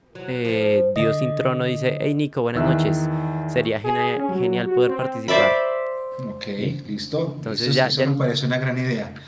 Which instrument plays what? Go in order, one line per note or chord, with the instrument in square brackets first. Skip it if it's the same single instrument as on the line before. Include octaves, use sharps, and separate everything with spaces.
[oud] F#3
F3
[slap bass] D3 [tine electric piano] D#5
[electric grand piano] E2 D#3 E3 E5 E6 F#6
[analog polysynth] G#4
C#4
F#3
F#4
C4
[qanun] C5 D5 E5 B5